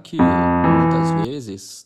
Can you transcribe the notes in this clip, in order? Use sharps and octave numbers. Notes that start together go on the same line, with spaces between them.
F2
E3